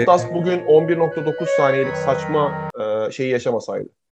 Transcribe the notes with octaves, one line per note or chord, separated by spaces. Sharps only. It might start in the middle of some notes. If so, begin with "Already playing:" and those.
Already playing: A#2 F3 D#5
C#5
C#5
B4
D#5
C#5
F2 D#3 F#3 B4
A#4
G#4
A#4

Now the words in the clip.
Bottas bugün 11.9 saniyelik saçma e, şeyi yaşamasaydı.